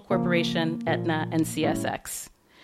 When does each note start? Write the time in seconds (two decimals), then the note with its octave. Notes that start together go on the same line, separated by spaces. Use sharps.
0.11 C#3 F3 A#3
0.88 A#2 F3
1.63 A2 G3 C#4 E4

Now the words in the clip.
Corporation, Aetna, and CSX.